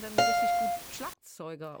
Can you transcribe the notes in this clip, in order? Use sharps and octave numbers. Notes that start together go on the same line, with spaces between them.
F5